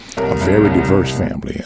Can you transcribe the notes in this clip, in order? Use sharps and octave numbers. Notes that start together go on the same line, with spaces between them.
C2 A#4
C2
C2
C2